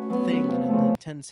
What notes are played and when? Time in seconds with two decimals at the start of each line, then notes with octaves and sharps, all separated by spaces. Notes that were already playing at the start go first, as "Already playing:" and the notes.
Already playing: A3 C#4 F#4 B4
0.10 F#3 B3
0.29 C#4 F#4 B4
0.49 F2
0.69 C#3 F3 A3